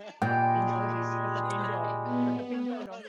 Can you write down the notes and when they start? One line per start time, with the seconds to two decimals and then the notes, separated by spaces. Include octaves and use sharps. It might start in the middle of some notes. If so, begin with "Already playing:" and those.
0.22 A#2 G3 G#3 G5
2.03 B3